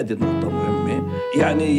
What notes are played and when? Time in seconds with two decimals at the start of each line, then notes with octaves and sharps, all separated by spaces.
0.21 F#2 C#3 E3 E4
0.51 G#4
1.10 B4
1.40 F#2 D#3 A3 E4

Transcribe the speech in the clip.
هذه النقطة مهمة. يعني